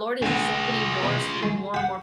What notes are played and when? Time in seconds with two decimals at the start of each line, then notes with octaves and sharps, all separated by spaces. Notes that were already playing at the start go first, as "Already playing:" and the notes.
0.22 D3 B3 F4 G#4
1.03 B2 E3
1.43 G#3
1.74 G4 F#5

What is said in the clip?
lord is just opening doors for more and more